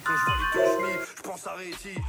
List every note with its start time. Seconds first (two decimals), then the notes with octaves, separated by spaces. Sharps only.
0.05 C6 D#6 F6 F#6 A6
0.26 C6 D#7 F#7
0.39 C#6 G6 A6
0.54 E4 F#4 A#4 C5 C#5 E5
0.66 C6
0.79 F6 C7